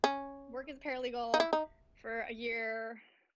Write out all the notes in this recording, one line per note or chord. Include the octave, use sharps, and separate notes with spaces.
C#4
D#4
E4
D#4